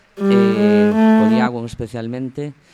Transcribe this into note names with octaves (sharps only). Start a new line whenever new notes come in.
G3
G#3
A3